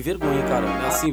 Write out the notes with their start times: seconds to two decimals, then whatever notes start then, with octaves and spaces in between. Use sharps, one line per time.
0.20 F#3 A#3 C#4 D#4 E4 G4
0.65 D#5 F5 G#5 C#6